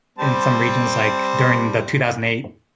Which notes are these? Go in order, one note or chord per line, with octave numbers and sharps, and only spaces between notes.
G3 C4 A5